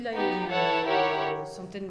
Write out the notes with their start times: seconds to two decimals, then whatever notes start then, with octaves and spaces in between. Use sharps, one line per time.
0.12 B3 D#4 G4
0.49 E4 A4 C#5 F#5 A5
0.85 E4 G4 A#4 C#5 F#5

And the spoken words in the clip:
là, il y a une euh, centaine